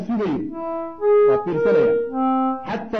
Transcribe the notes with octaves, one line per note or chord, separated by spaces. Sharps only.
E4
G#4
A#4
C4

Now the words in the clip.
sugayo. Waa fiirsanaya. Xata